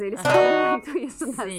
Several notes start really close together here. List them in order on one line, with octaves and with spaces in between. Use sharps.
D4 D#4 F#4